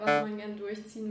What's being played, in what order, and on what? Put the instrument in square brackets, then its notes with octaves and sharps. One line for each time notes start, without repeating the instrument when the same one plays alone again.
[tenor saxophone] D3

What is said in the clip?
was man gern durchziehen